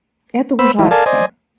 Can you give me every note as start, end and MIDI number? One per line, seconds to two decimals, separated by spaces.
0.59 0.71 59
0.59 0.71 72
0.59 0.71 83
0.59 0.71 88
0.79 0.88 52
0.79 0.88 56
0.79 0.88 63
0.79 0.88 64
0.91 1.04 69
0.91 1.04 70
0.91 1.04 74
0.91 1.04 77
0.91 1.04 80
0.91 1.04 81
1.06 1.25 72
1.06 1.25 74
1.06 1.25 75
1.06 1.25 80